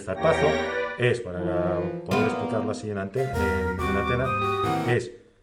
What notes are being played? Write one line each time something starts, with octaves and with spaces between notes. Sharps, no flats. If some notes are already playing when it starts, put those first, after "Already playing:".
E2 A#3 G4 C#5 G5 A#6
B4 D5
E3 F3
E2 A#3 B3 F4
F5 B6
E2 B3 A#4
D#2 G3 C4 F#4 D6
G#2 A#3 C5 D#6
F#4 G4
A2 D#3 E3 A#3 C4 F#5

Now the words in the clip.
zarpazo es, para poder explicarlo así en antena, es